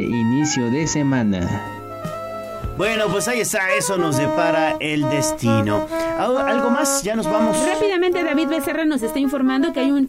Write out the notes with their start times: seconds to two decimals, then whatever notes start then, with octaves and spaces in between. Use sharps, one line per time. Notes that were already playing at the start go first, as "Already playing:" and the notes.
0.12 A#5
0.41 G5
0.50 G#5
0.57 A#5
1.46 A#5
1.90 E5
2.02 D#5
2.12 E5
2.79 D#5
3.68 C#5
3.83 B4
3.98 G4
4.13 D#4
5.02 D#4
5.45 C#4
5.68 D#4
5.90 E4
6.34 C#4
7.24 D#4
8.12 C#4
9.01 D#4
9.23 G#4
9.46 G4
9.60 E4
9.76 E4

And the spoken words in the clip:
inicio de semana. Bueno, pues ahí está, eso nos depara el destino. ¿Algo más? Ya nos vamos. Rápidamente, David Becerra nos está informando que hay un